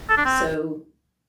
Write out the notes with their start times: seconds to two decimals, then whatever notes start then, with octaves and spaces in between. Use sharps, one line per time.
0.10 A4
0.18 D4
0.26 C4